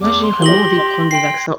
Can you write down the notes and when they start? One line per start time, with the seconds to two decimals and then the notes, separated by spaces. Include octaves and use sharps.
0.02 E2 D6
0.23 C6
0.42 G4 A#6 F#7 G7
1.11 G5 C6 C7